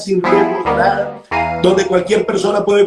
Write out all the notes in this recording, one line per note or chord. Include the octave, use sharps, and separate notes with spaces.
F3 G3 B3 E4 G#4
D2 G3 A#3 B3
E2 E3 F5 A#5 C7 D#7